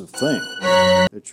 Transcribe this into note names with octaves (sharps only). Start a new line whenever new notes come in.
F#6
F#2 F#3 C#5 A#5 F#6 B6